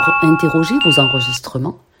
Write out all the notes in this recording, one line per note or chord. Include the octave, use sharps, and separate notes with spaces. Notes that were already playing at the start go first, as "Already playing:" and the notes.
Already playing: G#5 C#6 F6 E7
F7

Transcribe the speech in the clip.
interroger vos enregistrements,